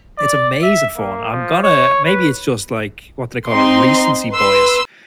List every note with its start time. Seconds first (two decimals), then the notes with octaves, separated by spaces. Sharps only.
0.18 D5
0.63 E5
0.97 A#3
1.32 F3
1.63 C#5
2.05 B4
3.49 C4 D#4 C6
4.30 B4 C6 E6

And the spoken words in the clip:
It's amazing fun. I'm gonna maybe it's just like what do they call it, recency bias,